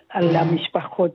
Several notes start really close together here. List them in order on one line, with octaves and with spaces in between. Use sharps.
F3 D#3 D4